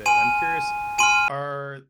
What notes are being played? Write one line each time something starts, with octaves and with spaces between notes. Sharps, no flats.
G#5 C6 F6 D#7
G#5 C6 F6 D#7